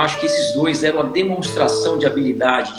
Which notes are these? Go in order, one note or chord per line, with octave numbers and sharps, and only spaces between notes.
D5
A2